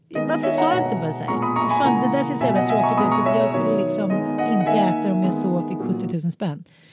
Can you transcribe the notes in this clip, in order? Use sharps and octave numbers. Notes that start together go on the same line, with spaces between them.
D#3 G#3 B3 D#5
D#5
C#5 E5
F#5 A#5
B2 G#3 B3
A#2 G#3 B3 A#5 C#6
B5 D#6
A#5 C#6
G#5 B5
C#3 E3 A#3 F#5 A#5
B2 F#3 B3 E5 G#5
D#5 F#5
E5 G#5
A#5 C#6
B2 G#3 B3 B5 D#6
A#5 C#6
C#5 E5
C#5
D#3 F#3 B3 C#5
D#3 G#3 B3 D#5
D#5 F#5
F#5
D#3 A#3 E5 G#5
D#3 G#3 B3
A#2 F#3 A#3